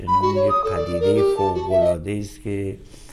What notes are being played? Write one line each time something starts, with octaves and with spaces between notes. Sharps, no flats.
B5
F#4
C#5
D#6
A4
D5
A#4
G4
A5
F#4
E5
D#5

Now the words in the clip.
یعنی اون یه پدیده فوق العاده است که